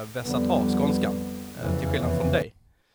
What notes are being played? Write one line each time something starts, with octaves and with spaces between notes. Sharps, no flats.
F2 D3 G3 B3
F1 E2 C#3 E3